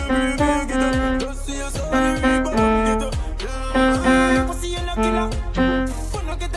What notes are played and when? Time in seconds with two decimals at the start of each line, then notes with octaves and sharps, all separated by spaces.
0.09 C4
0.40 D4
0.71 C4
1.92 C4
2.23 C4
2.53 A3
3.74 C4
4.05 C4
4.97 A3
5.57 C4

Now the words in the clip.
a baby a get up. Just see the reaper come get up. Pussy get